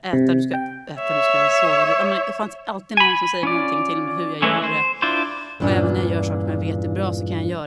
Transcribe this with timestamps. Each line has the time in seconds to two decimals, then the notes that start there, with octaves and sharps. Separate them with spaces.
0.13 C3
0.54 G5
1.02 C#5 E5
2.97 G#5 B5
3.43 C#4 F4 D5
4.42 E3 G#3 A3 C#4
4.64 C5
5.02 D4 E4 F4 C5
5.60 E2 G2 A#2 C#4 D4